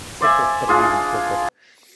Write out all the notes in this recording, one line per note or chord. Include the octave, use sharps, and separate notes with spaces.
C5 D5 E5 G#5
D4 F4 G#4 C6